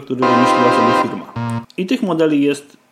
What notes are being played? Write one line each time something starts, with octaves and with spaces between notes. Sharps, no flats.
C4 D#4 F4 G4 B4 C5
A#2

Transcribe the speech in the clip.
który wymyśliła sobie firma. I tych modeli jest